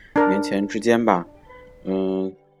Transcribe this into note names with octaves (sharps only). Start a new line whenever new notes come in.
D4 A#4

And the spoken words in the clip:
年前之间吧。嗯，